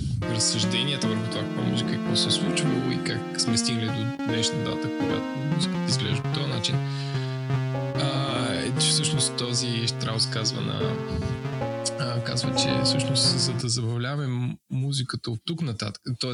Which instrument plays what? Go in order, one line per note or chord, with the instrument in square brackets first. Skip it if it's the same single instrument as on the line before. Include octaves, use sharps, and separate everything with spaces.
[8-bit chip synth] F3 [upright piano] D#4
[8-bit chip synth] F#3
[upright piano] F3 [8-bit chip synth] A3
[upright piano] D#3
F#3
F3
F3
D#3
F3
[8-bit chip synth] C4
A#3
C#4
C#4
[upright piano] A#3 [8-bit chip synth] D#4
[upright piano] A#3 [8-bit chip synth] C#4
[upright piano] C4 [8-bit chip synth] D#4
[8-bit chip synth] F3
F#3
F3
C3
C#3
C#3
D#3
F3
C#3
C3
C#3
C3
[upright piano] C#4
[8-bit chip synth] C3 [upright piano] D#4
[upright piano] C#4
[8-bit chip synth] A#2
[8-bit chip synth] C3 [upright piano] C4
[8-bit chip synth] D#3 [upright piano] A#3
[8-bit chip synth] C3
[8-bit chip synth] C3 [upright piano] A3
[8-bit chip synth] C3
C#3
C3
[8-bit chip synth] A#2 [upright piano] C#4
[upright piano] C4
C#4
C4
[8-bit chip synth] C3 [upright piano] F3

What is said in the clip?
разсъжденията върху това каква музика и какво се е случвало и как сме стигнали до днешна дата, когато музиката изглежда по този начин. А, е, всъщност този Штраус казва на а, казва, че всъщност за да забавляваме музиката от тук нататък, т.е.